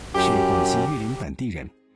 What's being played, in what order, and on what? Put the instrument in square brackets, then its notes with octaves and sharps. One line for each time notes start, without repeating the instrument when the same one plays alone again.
[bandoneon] F#2 [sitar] G4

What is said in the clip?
是广西玉林本地人。